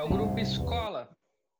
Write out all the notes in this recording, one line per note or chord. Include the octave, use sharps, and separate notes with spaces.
C2 G#2 C3
E2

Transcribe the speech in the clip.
É o grupo Escola